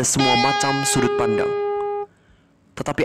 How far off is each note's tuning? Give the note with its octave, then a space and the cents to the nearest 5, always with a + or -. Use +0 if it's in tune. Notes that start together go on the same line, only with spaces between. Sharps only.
G#4 -25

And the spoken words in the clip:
semua macam sudut pandang, tetapi